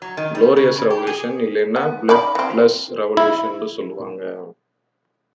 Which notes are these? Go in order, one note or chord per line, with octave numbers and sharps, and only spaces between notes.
F#3
D#3
G3
C#3
A2
G4
G#4
B3
D#3 D5 B5
E3 C4
E4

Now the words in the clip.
குளோரியஸ் ரெவல்யூஷன் இல்லைன்னா பிளட்லெஸ் ரெவல்யூஷன் சொல்லுவாங்க.